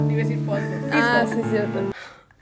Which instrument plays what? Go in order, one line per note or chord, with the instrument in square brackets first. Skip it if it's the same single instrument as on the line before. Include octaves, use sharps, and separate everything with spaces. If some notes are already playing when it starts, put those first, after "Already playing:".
Already playing: [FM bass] D3 [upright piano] A3 D#4
[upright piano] E3
A3
C#4
A3
A#2
G3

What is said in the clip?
Iba a decir Fosbo. Ah, sí, cierto.